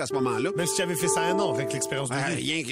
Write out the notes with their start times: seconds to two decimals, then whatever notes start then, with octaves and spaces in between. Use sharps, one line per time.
0.10 G4
0.51 G4
0.58 A4
1.00 G4
1.05 A4
1.29 E4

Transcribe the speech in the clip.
à ce moment-là. Même si tu avais fait ça un an, avec l'expérience de Ah, vie.